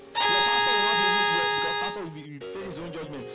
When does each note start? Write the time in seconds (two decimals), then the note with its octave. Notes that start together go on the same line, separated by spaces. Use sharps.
0.15 G#4 A#5